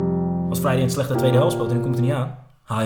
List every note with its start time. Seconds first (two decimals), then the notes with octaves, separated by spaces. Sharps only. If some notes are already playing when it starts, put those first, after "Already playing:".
Already playing: F2 C3 G3
1.14 A#2 A#3 G4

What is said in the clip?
Als Friday het slechte tweede helft speelt en dan komt hij niet aan, haal je